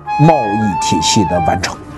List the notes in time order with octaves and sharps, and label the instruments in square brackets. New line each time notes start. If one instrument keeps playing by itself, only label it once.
[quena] G#5
A5
G#5
G5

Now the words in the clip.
贸易体系的完成，